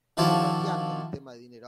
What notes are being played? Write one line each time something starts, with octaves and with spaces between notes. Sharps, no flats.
D#3 F3 D4 E4 F#4 C5